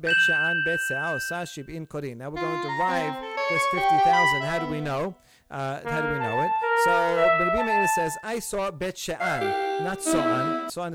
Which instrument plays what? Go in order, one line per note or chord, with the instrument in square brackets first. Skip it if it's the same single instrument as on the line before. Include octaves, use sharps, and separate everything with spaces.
[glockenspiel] G6 E7 F#7
[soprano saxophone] F4
A#5
C4
A4
C#5
C#6
G4
G4
B5
E5
B3
[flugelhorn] A#3
A5
A#4
E5
A5
[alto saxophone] F5
G4
E4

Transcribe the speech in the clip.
bet she'an bet se'ah osa shib'in korin. Now we're going to derive this 50,000. How do we know? Uh, how do we know it? So Rabbi Meir says, I saw bet she'an, not So'an. So'an